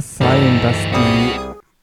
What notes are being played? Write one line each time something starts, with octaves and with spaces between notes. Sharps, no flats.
D2 G2 D#3 E3 G3 D#4 A4
C2 G3 B3 F#4 G#4 D#6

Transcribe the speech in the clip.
sein, dass die